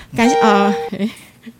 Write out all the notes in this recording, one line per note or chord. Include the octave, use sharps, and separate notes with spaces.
A#4 G5